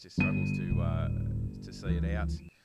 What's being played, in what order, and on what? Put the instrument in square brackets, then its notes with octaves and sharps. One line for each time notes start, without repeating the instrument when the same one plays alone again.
[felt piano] G1 D#7
[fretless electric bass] D1 D2 A2
D2 E3 F3